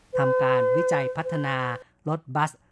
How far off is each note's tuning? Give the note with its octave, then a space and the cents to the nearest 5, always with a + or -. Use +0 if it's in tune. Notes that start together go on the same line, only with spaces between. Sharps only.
C5 -45
C5 -35